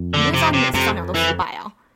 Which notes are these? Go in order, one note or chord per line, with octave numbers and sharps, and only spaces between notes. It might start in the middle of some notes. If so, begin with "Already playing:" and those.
Already playing: F2
D3
C3
C3
F2 C3
E3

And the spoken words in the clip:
你就知道你每次商量都失败啊。